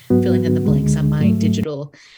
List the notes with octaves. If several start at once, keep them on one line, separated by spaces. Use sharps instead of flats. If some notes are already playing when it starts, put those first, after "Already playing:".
G#2 F#3 B3 F#4
D2 D3 G#3
G#2 F#3 A3